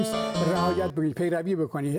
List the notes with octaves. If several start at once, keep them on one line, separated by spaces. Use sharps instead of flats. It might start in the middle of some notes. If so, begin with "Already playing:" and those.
Already playing: A3
C#3 D4
F3 D#4
F2 F4